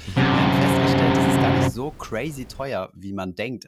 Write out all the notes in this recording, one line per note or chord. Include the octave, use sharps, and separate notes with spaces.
F#2 C3